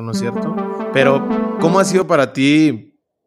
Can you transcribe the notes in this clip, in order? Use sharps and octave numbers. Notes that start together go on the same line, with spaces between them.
G3
A3
G3
A3
B3
A3
G3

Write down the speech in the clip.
o no es cierto. Pero, ¿cómo ha sido para ti